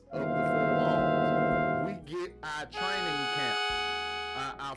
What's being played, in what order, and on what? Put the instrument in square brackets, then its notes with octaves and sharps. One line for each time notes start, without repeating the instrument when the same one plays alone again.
[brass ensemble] G1 D#2 B2 C5 E5 F5
[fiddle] G#4 F#5